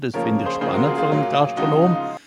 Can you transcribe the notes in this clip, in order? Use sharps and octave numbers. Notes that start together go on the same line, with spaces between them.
C#3 F3 A#3 A#4 C#5
G#4 C5
C#3 F3 A#3 G#4 C5
F#4 A#4
F4 G#4
F4 G#4
A#2 F#3 A#3
C#3 F3 G#3 D#4 F#4
D#4
F4